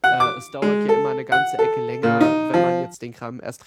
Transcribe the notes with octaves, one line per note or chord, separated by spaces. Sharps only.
F#5
D6
G#3
A4
F#5
A4
A#2
D#4
F3